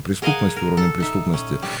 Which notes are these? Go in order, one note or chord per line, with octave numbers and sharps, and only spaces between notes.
G#4 A#4 D#5 F5 F#5 G#5
A#4
A4
D#4 E5
C#4
G3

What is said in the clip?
преступностью, уровнем преступности.